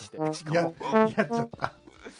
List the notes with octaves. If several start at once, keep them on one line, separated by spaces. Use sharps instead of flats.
D#3
E3
A3
A#3